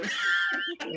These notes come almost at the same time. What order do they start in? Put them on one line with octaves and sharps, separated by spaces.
F6 G6 A6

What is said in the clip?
Né?